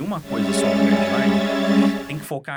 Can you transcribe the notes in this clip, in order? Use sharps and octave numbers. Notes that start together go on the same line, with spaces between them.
G3 G#3 C#4 C#5 E5 A6